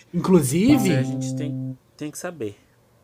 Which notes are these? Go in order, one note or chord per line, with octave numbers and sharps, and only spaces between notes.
C3 C4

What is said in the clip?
Isso Inclusive, a gente tem, tem que saber.